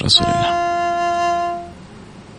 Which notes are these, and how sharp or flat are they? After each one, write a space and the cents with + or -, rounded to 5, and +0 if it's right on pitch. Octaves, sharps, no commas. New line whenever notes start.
F4 -15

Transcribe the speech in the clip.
رسول الله.